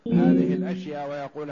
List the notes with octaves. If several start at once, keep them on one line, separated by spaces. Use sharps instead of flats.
A#3
F3
C4
F#3